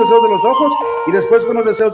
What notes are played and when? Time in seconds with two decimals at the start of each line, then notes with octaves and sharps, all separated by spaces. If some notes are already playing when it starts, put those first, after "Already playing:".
Already playing: A#5
0.52 C6
0.63 A#5
0.73 A5
0.82 A#4
1.43 A4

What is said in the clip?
deseos de los ojos y después con los deseos